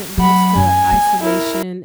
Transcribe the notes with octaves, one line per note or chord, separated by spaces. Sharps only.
F#3 F#5 B5
F#2 G#5
B3
E4 A#4